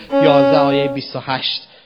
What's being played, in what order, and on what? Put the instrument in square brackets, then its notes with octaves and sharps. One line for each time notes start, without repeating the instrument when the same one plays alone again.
[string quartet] C#4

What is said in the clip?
11 آیه 28